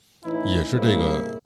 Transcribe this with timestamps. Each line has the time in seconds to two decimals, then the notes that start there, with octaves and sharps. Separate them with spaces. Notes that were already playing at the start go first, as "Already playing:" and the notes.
0.24 A2 E3 C#4 D#4 E4
0.73 G3 G#3 A#3 C4 C#4 E4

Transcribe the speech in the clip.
也是这个。